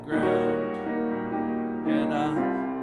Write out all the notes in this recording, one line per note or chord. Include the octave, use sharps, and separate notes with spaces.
F#4 A#4 C#5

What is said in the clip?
ground and I